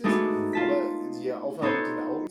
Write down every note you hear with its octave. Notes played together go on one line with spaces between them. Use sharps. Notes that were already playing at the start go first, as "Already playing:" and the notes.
G#3 A3 B3 D4 D#4 F#4
F4 A5 B6
B3 D#4 A4 C5 C#5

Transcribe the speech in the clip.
ist. Mhm. Aber die Aufnahme mit den Augen